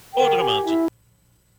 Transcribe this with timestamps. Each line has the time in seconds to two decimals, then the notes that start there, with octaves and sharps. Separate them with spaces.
0.14 A#4 F#5 G5
0.39 G4 G#5
0.64 E4 E5